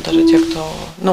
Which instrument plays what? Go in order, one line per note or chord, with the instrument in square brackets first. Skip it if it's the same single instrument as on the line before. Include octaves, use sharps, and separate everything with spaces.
[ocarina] E4